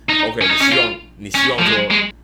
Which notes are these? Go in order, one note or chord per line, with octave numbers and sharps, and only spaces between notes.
D#4
C#4
D#4
C#4
F4
C#4
F3
G#3
G#3